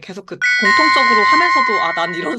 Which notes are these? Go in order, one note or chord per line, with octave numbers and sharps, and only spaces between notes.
F#6 B6 C#7
C6 A#6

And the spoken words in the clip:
계속 그 공통적으로 하면서도 아, 난 이런